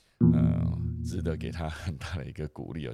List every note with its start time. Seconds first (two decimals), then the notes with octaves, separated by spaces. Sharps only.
0.21 E2 A#2